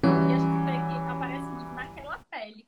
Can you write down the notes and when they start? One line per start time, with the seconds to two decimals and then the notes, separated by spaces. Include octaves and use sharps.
0.03 E3 F#3 G3 C#4